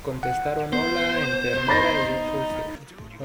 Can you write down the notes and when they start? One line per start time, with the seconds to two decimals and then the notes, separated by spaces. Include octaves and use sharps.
0.23 F#5
0.73 B3 C5
1.68 D#4 B5 A6 A#6